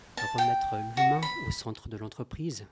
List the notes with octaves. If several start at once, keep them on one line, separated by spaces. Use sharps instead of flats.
A5
G5
F#4
B5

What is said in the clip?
remettre l'humain au centre de l'entreprise.